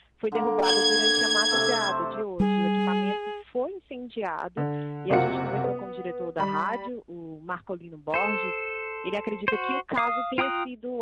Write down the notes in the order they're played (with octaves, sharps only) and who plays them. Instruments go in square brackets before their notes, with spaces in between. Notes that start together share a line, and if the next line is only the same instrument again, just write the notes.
[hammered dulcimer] D3 A#3
[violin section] G#6
[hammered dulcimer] C3 A3 A4
C5
[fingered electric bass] G3 [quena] G#4
[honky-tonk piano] D3
F#1 C3 A#3 F4 F#4 C#7
B3
G3 B5
[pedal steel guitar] A4 C5
F#4 C5
F5 D#6
F4 G5 A#5 D#6 F#6